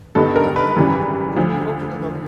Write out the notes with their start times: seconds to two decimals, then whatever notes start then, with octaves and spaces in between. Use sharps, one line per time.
0.15 G2 D3 G3 B3 D#4 A4
0.36 A#4
0.56 B4
0.76 G#1 F#2 C#3 E3 G3
1.36 D2 D3 F3